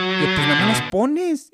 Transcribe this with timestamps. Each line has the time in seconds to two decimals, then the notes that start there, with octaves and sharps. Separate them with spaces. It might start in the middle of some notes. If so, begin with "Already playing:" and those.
Already playing: F#3
0.38 D3
0.59 B2